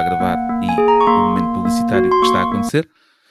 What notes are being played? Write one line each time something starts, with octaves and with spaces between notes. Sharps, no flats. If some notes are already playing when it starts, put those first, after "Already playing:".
Already playing: F#5
A#3
A#3
G#5
G#4
A#5
C#6
A#3 C6
A#3
A#3
F#4
C6
A#3 C#6
A#3